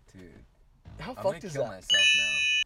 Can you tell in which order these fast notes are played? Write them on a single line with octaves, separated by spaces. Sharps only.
F#7 A6 D#7 E7